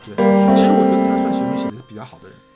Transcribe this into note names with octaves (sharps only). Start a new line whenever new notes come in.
G3 A#3
A3 C4